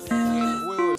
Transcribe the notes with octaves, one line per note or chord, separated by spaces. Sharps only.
A#3
E6
F4